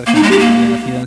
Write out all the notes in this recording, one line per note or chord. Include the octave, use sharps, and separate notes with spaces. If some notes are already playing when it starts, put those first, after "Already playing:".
A#3
D#4
G#3
G4
A#3